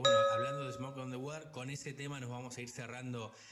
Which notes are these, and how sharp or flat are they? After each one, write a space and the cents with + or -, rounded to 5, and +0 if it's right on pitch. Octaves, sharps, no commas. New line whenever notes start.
C#5 +0 D#6 +35